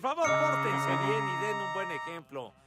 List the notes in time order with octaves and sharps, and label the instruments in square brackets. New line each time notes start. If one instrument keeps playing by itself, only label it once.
[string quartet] C#3 [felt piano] D#5 F6 [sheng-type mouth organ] A#5 [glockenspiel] D6 E6 C#7